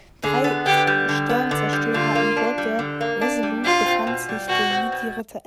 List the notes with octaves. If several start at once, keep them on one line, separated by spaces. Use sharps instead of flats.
D3 G#4
B3
D3 G4
G3
D3
B3
D3
G3
D3 F4
A#3
D4
G3
D3
A#3
D4
G3
B2 F4
C4
B2
G3
B2 F#4
C4
B2